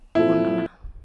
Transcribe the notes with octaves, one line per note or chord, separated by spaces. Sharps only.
A#2 F3 C4 E4 F4 A4